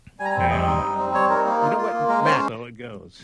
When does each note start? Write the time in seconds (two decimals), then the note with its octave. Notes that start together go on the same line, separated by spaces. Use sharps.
0.20 G3 G#5
0.25 A#5
0.30 G#5
0.35 C4
0.40 G5
0.50 G3 D#5
0.66 D#4
0.83 G3
0.98 C4
1.14 G3 C#5
1.30 D#4 A#4
1.45 A#3
1.61 F4
1.77 F4
1.93 A#3
2.09 G#3 A#4
2.25 C#4 C5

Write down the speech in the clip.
Wow. You know what, Matt? So it goes.